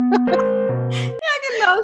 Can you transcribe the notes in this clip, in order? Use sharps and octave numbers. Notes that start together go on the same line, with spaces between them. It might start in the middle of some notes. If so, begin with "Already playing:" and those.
Already playing: B3
G#3 A#4 C5
B2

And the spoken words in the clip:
Ja, genau.